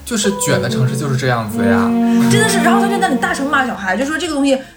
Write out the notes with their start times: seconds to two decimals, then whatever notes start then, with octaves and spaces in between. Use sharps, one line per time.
0.24 B4
0.48 F#3
0.69 A3
1.48 F#3 A#3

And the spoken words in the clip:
就是卷的城市就是这样子呀。真的是，然后他就在那里大声骂小孩，就说这个东西